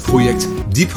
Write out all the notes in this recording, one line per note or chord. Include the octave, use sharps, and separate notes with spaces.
A#2 F3 G#3 C#4 F#4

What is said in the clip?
Projekt Deep